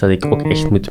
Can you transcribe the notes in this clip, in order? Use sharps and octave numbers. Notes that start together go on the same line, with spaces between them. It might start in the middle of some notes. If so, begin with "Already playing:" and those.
D3
D#3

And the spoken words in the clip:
dat ik ook echt moet